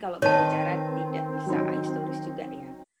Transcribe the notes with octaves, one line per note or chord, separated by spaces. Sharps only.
D#3 C4 B4 C#5 A5
F#3 C#4 D#4